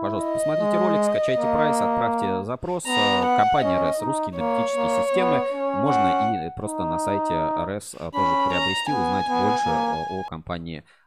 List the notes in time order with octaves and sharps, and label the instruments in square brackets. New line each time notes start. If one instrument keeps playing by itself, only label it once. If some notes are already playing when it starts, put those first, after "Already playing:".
Already playing: [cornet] E4
[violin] D#5
[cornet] G#3
A#3
[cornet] B3 [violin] A#5
[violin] F#5
[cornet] C#4 [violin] D#5
[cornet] D#4
[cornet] A#3 [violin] C#5
[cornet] A#3
B3
C#4
[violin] F#5
[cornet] D#4
[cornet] C#4 [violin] B5
[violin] A#5
[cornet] B3 [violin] G#5
[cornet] B3
A#3